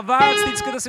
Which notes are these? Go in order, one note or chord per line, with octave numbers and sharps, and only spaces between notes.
G#4